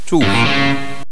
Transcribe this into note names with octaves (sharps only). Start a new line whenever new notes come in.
G2
A#2
C#3